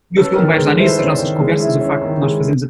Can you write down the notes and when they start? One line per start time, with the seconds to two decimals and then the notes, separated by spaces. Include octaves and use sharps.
0.17 C#4 A4 B4
0.33 D#3 A#4
0.43 A4 B4
0.57 G#3
0.71 B4
0.78 E4 C5
0.87 A4 B4
0.98 C#4 C5 D5
1.19 D#3
1.40 G#3
1.60 E4
1.81 C#4
2.01 D#3
2.22 G#3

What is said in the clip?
E o filme vai ajudar nisso, as nossas conversas, o facto de nós fazemos a